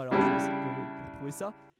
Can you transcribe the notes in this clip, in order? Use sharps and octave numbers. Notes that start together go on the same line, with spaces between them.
C#3 G3 D4 E4